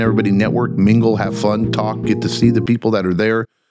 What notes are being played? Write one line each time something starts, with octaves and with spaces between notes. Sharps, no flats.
A#2 G#3 C#4 G4
C3 E3 G3 A#3
A#2 F3 G#3
G#3 E4 A#4
A#2 F3 A#3 E4 G4
G3 A#3 F4 G#4
A#2 G3 C#4 F4